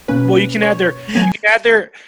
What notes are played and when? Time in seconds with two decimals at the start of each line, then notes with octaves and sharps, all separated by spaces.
0.08 B2 A#3 C#4 B4
0.62 C#5
1.15 F#3 B3 G#5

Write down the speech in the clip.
Well, you can add their you can add their